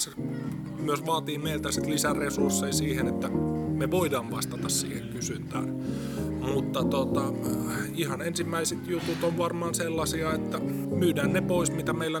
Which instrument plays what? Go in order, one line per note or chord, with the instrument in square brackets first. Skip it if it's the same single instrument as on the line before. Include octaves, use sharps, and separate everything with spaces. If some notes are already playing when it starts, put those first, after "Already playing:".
[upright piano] C3 D#3 A#3 C#4
C2 C3 D#3
C#3 F3 C4 D#4
C#3 G#3 C#4
D#2 D#3 G#3 D#4
C#3 G3 A#3 C#4 F4
C#2 C#3 F3 C4 D#4
G2 G3 C#4 F4
D#2 D#3 G3
G2 F3 A#3 C#4 F4
D#2 D#3 A#3 F4
D#2 D#3 G3
G#2 G3 C4 F4
C2 C3 D#3 G3
F2 C#3 G3 C#4 F4
C2 A#2 G#3
F2 C3 D#3
C3 F3 C4 D#4
C#2 C#3 G3 A#3
D#2 D#3 G#3 D#4
C3 D#3 G#3 C4 D#4
F2 C3 F3 A#3 C#4
A#2 G3 C4 D#4
C2 A#2 G3 A#3 D#4
C#3 G#3 D#4
G2 F3 C4 F4
G#2 G3 C#4 F4
F2 C3 F3 G#3
F2 C3 D#3
A#2 F3 C4
A#2 G3 A#3
D#2 C#3 G3
A#2 G3 A#3 D#4
C#3 G3 C#4
G#2 D#3 G#3 C4
C2 C3 D#3 G3 C#4
C#2 C#3 G#3 D#4
A#2 F3 A#3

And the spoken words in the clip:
se myös vaatii meiltä sit lisäresursseja siihen, että me voidaan vastata siihen kysyntään. Mutta tota, ihan ensimmäiset jutut on varmaan sellaisia, että myydään ne pois, mitä meillä